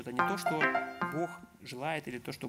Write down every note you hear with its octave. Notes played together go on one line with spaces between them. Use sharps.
F3 G5
F5
C4 E4 G4
F5
F3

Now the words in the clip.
это не то, что Бог желает или то, что